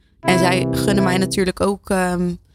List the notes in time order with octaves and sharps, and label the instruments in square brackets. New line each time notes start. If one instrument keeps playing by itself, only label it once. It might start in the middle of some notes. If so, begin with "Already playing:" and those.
[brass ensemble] C2 C3 E3 E4
E4